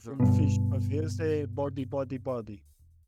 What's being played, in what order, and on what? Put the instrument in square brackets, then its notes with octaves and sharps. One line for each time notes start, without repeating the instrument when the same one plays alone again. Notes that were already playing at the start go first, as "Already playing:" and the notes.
[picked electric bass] G1 B2